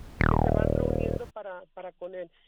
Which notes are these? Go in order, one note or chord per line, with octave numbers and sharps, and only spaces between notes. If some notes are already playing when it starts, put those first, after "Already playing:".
D#1